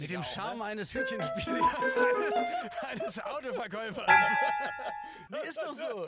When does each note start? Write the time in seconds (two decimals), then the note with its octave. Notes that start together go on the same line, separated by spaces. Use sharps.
0.95 C5
1.19 E5
1.47 E4
1.61 B5
1.82 C5
1.96 B4
2.14 G#4
2.36 F5
4.08 G#5 A5 F6 G#6 B6 D7